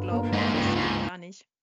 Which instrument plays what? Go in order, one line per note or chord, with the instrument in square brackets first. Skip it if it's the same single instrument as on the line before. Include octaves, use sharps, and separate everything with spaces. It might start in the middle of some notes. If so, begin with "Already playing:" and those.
Already playing: [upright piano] G1
A#3
[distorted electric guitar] G#2
[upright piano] C#2 [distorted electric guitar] G2
[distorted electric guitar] G#2